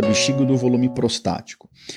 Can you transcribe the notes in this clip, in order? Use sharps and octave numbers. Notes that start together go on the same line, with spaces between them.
B2 C#5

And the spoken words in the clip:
bexiga e do volume prostático.